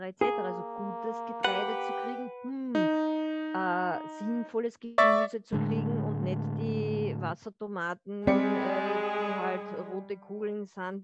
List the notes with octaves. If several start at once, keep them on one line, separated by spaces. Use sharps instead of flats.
A#3 G#4
G4 B4 F#5
D#4
D5 E5 C#6 A6
A2 D3 G#3
G3 G#3 C4 G#4 D5 C#7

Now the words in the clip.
etc. Also gutes Getreide zu kriegen, hm, äh, sinnvolles Gemüse zu kriegen und nicht die Wassertomaten, äh, die halt rote Kugeln sind,